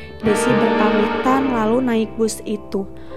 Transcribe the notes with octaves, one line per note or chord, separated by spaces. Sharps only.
G#3 A#3 D4 D#4 A4